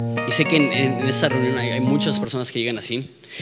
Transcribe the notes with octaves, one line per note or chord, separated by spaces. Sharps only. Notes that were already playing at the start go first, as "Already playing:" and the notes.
Already playing: A#2
A#3 D#5
D#5
F#3 C#5
C#5
A#2 F#4
A#2 G#4
A#2 A#4
A#2
G#3